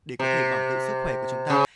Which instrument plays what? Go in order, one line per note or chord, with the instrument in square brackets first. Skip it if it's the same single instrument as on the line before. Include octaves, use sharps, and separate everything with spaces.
[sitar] C3
C#3